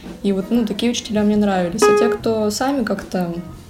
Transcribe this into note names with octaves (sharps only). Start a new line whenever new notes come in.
G#4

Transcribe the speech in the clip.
И вот, ну, такие учителя мне нравились. А те, кто сами как-то